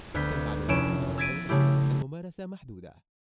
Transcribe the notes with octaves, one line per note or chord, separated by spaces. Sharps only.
D2 B3 G6 B6
F1 C#4 E4 D7 E7
E6 G#6 A6 B6 D7 D#7
C#3 A3 E4 G4